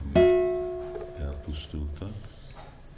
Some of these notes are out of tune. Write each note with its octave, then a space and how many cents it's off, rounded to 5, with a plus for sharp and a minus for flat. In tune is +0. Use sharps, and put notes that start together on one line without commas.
F#4 -35 E5 +0